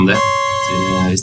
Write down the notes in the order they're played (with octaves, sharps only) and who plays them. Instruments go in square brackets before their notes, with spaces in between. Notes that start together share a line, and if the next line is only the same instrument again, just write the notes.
[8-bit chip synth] C#5 C6